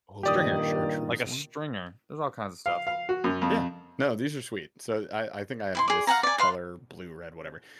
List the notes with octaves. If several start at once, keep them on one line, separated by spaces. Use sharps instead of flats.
G2 A#2 D#3 G4 D5 D#6
F5
F5
F#4
F#2
F2
E4 G#5 C6
G#4 D5
F5 F#5 G#5 A#5
D5 G#5
B4 F5 C6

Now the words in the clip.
Oh, stringer. chartreuse like a stringer. There's all kinds of stuff. No, these are sweet. So I, I think I have this color, blue, red, whatever.